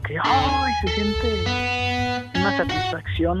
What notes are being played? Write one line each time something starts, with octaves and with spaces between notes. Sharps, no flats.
D4 A4
G#5
A4
B3
C#4
F#4 F#5